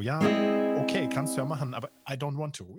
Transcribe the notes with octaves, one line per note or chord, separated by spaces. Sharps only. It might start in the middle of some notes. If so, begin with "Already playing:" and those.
G#3 C4 E4 G#4 D5 D#5